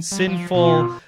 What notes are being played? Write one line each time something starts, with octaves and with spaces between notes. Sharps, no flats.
G3
F3
B2 F4